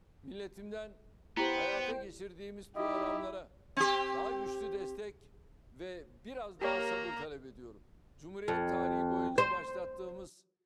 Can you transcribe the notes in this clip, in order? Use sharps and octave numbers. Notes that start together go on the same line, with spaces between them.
B3 E4 G4 C5 G5
D#4 E4 G4 D#5
C4 G4
A#3 G4 A#4 C#5 A#5
F2
C5